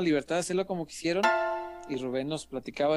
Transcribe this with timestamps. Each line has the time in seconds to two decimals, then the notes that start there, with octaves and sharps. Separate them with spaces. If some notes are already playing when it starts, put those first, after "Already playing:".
1.23 F4 E5 A5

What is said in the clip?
libertad de hacerlo como quisieron, y Rubén nos platicaba